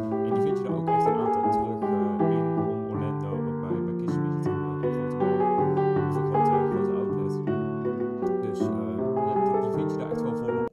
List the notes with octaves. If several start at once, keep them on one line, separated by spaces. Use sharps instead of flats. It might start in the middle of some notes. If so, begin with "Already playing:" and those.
Already playing: A2
G4
G3 G4
F#4
E3
G#4
A#3 A4
G4
G#4
A2 G#4
G#4
G#3 G4
F#4
E3 G4
A2 G4
D3
A#3
F3
D3
D3 F#4
B3 F#4
F#3 G4
G#4
D3 G4
G4
D3 F#4
G4
A#3 G#4
G4
G3 F#4
D3
A2 F#4
B3 F#4
F#4
F#3 G4
A2 F#4
C3
G#4
G3 G#4
A4
D#3
A#3
B2 A#4